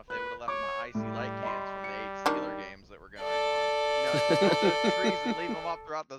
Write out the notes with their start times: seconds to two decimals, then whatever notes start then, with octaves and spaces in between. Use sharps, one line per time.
0.10 B4 F#6
0.48 C#5 D6
0.95 A2 G3
1.43 D#5 B5 C6
1.84 C#7
2.26 D#3 D4
3.20 A4 D5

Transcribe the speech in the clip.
If they would have left my IC Light cans from the eight Steeler games that were going on, you know, just build those trees and leave them up throughout the